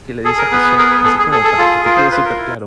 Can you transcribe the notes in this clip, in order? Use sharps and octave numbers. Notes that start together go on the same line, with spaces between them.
G#4 A4
A#4
B3 B4
B4
G#4 A#4
B4
G#4 A4
G#4
G#4 A4
A4
F4 A4
F4 A#4
C5
F4 B4
A#4
E4